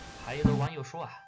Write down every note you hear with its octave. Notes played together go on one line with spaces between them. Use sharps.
C3 G3 C4